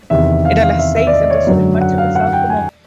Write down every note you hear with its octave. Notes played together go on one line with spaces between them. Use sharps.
E2 C3 D#3 E5
F5
F5
E5
E5
D5
D#5
C#5
F#2 D3 F#3
F#5
F5
F#5
G5
G#5